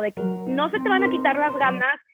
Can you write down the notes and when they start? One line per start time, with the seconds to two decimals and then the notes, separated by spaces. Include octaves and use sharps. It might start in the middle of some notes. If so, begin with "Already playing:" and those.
0.17 F#3 A#4
0.47 D#4
0.76 C4
0.99 A#4
1.05 D#4 C5
1.35 D#4
1.49 C5
1.61 F#3 D5